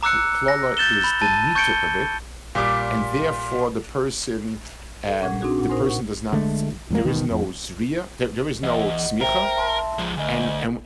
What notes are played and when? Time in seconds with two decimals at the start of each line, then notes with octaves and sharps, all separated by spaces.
0.03 A#5 D6 E6 F#6 C#7
0.48 A#6
0.77 G6 A6 E7 G7
1.04 B5
1.21 A5 A6 D#7
1.55 C#6 G6 G#6 C#7 D7 G7
2.55 A#2 G3 D6
5.08 A4
5.22 A#2 C#4 F#5 G#6
5.41 C4 D4 D#4 F#4 G#4
5.58 A#2 F#5
5.69 A2 D#4 A#4 C5 G#5 C6
5.85 F#5 C#6
6.32 D3 G#3 A3
6.90 E2 G#3 A#3
7.04 E1 B2 D#3
7.31 F2
8.63 E2 D#5 F#5
9.21 A#4 C5 E5 G5
9.57 E5 A5 C6
9.98 F3 G#3
10.17 D2 D#5 G#5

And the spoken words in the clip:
klala is the nituk of it, and therefore the person um, the person does not. There is no zriya. There, there is no tzmicha, and, and